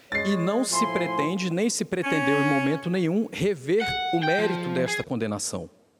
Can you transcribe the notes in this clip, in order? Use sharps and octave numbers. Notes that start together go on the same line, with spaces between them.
G#3 C#5 A6 C7
A2 F3 E4 G#5 C6
C#4
F#5
G5
F3
G#4